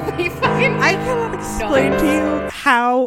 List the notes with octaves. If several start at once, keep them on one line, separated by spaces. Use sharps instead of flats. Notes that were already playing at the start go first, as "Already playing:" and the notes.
Already playing: F1 D#2 D3 C4
G#1 G#2 D#3 B4
D2 D3 G3
C5
C5
D5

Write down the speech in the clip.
we fucking. I cannot explain to you how